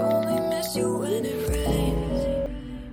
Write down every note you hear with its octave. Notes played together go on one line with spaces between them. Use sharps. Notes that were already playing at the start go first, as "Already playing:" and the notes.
Already playing: A2 F#3 B3 E5
B1
A2 F#3 B3
E1 A4
E2 C#3 E3 G#3
E1 C#5